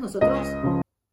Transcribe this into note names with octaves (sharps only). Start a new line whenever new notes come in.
C#2 D#5
C#3 F3